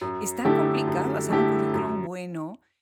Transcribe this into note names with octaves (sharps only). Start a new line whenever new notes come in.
F#2
D3 A3 E4 G4
F#2
D3 A3 E4 G4
F#2